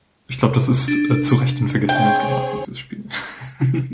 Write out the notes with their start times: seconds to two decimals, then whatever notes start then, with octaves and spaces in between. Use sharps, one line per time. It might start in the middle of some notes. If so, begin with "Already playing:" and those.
0.88 D4
1.89 C4 G#4 C#5 G5